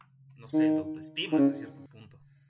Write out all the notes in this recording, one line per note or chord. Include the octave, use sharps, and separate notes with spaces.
D#3
D#3
C#3